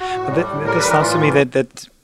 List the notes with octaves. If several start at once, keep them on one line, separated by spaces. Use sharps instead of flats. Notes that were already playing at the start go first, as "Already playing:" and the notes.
Already playing: F#4
A2
G3
A2
G3 A#4
B4
E3 A#4
A2 F4
E3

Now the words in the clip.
But th this sounds to me that that